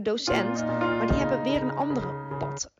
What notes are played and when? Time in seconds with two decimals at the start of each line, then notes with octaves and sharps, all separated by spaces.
0.27 A#2 F4
0.55 D#4
0.69 A#2
0.81 F4
1.09 C#3 D#4
1.49 C#3
1.90 C#3
2.31 C#3